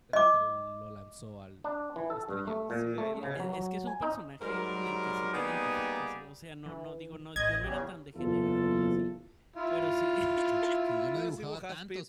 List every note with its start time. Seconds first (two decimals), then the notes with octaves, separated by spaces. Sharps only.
0.13 D#5 D6
1.64 D4
1.96 E3
2.10 A4
2.29 G2
2.47 A3
2.70 A#2
2.98 A3
3.23 C#3
3.40 F#3
3.53 F#3
3.87 G#5
4.02 D#4
4.41 G#2 F#3 G3 A#4
5.33 G3 A#3 B3 D#4 G4 G#4
6.66 E3
7.36 A1 D#5 G#6
7.64 E2 C#3 G4
8.15 F#1 E2 F4 A4
9.56 E4 F4